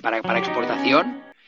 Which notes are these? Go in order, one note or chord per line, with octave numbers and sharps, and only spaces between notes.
F#3
G4
D#4
B3
C#4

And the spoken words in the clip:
para, para exportación.